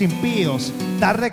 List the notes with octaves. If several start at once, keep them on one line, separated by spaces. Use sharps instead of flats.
F3 B3
D2
C3
D2
F#3
F#2